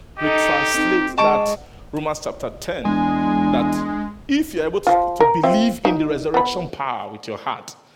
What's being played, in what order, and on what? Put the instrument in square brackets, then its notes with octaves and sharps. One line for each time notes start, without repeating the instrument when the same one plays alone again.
[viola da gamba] D#4 A4 D#5 [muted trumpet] G4
[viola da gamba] C4 [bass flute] D#4
[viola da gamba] G#3 [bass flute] D#5 [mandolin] A5 C#6 D6
[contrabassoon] E2 [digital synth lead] G#3 [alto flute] D4 [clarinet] G#5
[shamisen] F3 F4
A#4
C4 F4 E5
D#4
B3 B5